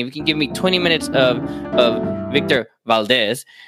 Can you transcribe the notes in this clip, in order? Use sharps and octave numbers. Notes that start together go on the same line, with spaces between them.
C#2
B2 F#3 A3
D4
E2 C#4
D4
C#3 E3
D4
C#2 D4
D4
B2 F#3 A3 E4
G2 E4
E3 G3